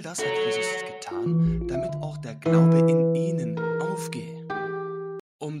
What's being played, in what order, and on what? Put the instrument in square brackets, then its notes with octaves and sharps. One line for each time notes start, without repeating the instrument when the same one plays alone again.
[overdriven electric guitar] F#4 C#5 [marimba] A4
[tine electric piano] F4
E3
A1
F4
E5
D3
[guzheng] E3
A#4
G4